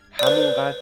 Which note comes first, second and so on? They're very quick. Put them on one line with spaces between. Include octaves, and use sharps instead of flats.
D5 C5 B4